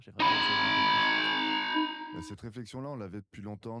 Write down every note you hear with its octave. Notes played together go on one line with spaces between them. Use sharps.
D#4 B5